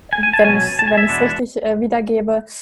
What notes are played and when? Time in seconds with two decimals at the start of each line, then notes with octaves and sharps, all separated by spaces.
0.13 G#5
0.23 G#5
0.33 A5
0.44 A3 C#4 G#5
0.48 B2 F#3
0.79 A5
0.88 G#5
0.98 E5
1.08 E2 B2 G#3 B3 D4